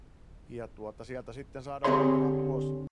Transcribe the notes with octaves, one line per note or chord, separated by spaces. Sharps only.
D3 C4 G4 G#4 C#5 C6